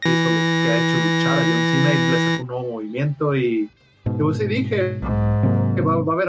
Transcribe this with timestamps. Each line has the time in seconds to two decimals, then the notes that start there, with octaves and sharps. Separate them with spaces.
0.02 E3 A#6
4.06 G#2 B2
5.02 B1 G#2
5.43 C3 F#3 A#3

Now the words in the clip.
que hizo que ha hecho luchar a John Cena y le sacó un nuevo movimiento y, y pues sí dije va, va a haber